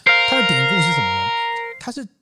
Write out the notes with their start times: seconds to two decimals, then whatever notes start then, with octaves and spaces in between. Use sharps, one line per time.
0.07 A#4 C5 F5